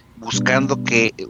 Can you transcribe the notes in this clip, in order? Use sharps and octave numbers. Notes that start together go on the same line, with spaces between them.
B2 G3 B3 D4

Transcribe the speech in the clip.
buscando que